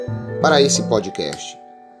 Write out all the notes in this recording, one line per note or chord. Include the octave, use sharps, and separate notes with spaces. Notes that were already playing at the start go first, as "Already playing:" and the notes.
Already playing: B4
A2
F3
A2 C5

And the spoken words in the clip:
para esse podcast.